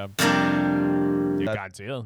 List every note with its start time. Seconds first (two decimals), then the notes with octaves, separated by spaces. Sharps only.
0.19 F2 C3 G3 A#3 D4